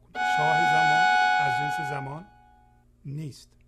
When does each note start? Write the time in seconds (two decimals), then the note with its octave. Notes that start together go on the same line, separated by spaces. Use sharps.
0.16 F#5 G#5